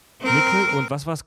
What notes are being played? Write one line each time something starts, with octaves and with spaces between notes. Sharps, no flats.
C4 A#4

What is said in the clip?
Nickel und was war's?